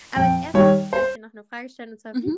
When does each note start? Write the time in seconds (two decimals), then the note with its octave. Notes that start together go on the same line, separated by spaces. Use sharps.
0.16 F2 G5
0.54 D#3 G3 C#5
0.93 C5